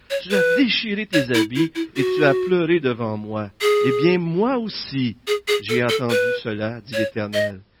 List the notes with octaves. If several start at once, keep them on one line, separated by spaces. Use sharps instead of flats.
C#5
B4
C#5
E4
E4
E4
F#4
G#4
G#4
G#4
A4
A4
B4
C#5
D#5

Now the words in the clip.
Tu as déchiré tes habits et tu as pleuré devant moi. Eh bien, moi aussi, j'ai entendu cela, dit l'Éternel.